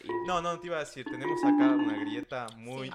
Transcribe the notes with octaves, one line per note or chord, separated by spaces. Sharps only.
F4
D#4
F4
D4
D#4
D#4
D#4